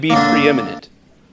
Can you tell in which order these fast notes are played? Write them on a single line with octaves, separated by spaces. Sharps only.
A#3 D3 D4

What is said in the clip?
be preeminent.